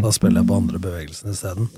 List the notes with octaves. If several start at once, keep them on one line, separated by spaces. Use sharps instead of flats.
F#3 A#3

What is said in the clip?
Da spiller jeg på andre bevegelsen isteden.